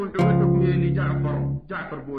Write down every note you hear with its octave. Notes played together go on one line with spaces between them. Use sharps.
C#2 F3